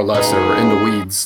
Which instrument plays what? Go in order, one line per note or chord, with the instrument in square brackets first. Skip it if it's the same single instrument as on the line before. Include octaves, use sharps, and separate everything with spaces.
[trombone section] C#2 F#2 [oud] D#4 [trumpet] G#4 [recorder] B4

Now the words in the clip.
or less, they were in the weeds